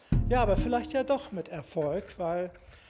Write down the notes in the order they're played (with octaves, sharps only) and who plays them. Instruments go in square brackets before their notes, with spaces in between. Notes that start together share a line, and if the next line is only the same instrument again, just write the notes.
[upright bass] D1 F2
D#4